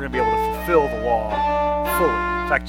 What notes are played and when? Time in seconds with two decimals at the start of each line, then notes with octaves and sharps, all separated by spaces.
0.13 A4
0.55 D#5
1.29 D4
1.84 F4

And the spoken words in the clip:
going to be able to fulfill the law fully. In fact,